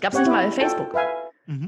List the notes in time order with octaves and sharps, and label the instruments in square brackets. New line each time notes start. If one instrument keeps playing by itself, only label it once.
[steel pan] C4 G4 C#5 F#5
E4
F4 F#4 A4 G5 A5
B4 E5 F5 G#5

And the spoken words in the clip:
Gab es nicht mal bei Facebook. Mhm.